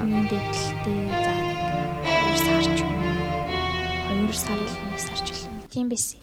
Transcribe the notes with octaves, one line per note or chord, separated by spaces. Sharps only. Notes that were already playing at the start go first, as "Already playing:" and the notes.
Already playing: A#1 G#2 D#3
G4
F4
D#2 D3 F3
E4
F4
E2 C3 F3 F#4
G4
G4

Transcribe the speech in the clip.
хамгийн дээдлэлтэй за нэг 2 сар ч юм уу 2 сар л нэг сар ч илүү нэг тийм байсан.